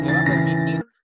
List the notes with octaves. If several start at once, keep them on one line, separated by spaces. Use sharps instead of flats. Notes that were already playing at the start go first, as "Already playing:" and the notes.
Already playing: D#2 C#3 E3 A#6
A6
C#3 E3 A#6